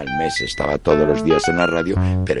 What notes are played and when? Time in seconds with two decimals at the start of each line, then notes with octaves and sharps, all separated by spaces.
0.07 G5
0.36 B6
0.91 A3
1.30 G#4
1.44 F#5
1.61 F6
1.96 F#2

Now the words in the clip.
al mes estaba todos los días en la radio, pero